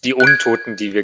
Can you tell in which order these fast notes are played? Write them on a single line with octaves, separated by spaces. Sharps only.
F#6 D7 G#6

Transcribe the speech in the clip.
die Untoten, die wir